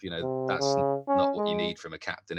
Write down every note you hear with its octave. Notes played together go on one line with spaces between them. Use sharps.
C3
C#3
C#4
G#3